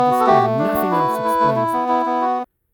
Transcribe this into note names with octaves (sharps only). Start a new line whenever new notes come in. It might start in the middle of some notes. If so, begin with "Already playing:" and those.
Already playing: B3
F#4
A4
A3 G4
A3
D4
F#4
E4 B4
A3
E4
A3
E4
B3
E4
B3
F#4